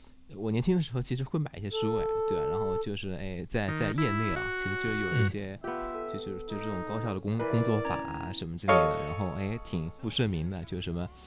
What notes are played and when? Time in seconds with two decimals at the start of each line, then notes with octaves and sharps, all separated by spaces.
1.73 A4
3.68 D#3
3.98 E4
4.36 F#4
5.64 B3 F4 G4 E5
5.95 A4
6.50 D#4
7.39 E3 A#4 B4 D5
7.85 C#4 A#5 G#6
8.68 A4 C#5 D#5 F5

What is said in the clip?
我年轻的时候其实会买一些书哎，对啊，然后就是哎，在在业内啊，其实就有一些，就就就这种高效的工工作法啊什么之类的，然后哎挺负盛名的，就是什么